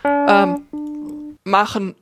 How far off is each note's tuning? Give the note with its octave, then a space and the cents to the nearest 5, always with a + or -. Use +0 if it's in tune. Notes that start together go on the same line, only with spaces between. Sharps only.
D4 -45
D4 +25